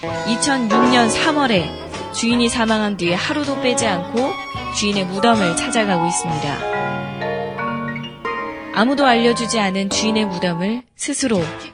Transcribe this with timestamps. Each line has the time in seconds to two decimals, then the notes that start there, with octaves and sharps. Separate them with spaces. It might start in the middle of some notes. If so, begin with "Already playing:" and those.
0.03 E3
0.71 D#3 C#4 F#4 A4 C5 C#5
3.52 C#4
4.24 C#6
5.16 C#5 A5 D6 E6
5.39 D4 D#5 F5 F6 F#6
5.89 G#5 A5 B5
6.16 A#4 G#5
6.59 F4 G#4 D#5 F#5 G#5
6.73 G2 C#3 G3
7.21 A4 A#4 D#5 F5 A5
7.58 D3 A#3 D5 C#6
8.25 A3 C#4 D#4 A#4 C6 D#6
9.01 E2 C#4 C5 D5 D#5 G5
9.91 E2 G2 G3 C#4 A#4 C#5 A5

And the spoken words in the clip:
2006년 3월에 주인이 사망한 뒤에 하루도 빼지 않고 주인의 무덤을 찾아가고 있습니다. 아무도 알려주지 않은 주인의 무덤을 스스로